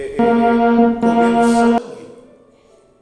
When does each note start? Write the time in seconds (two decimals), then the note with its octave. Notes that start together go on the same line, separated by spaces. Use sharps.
0.19 A#3
1.03 A#3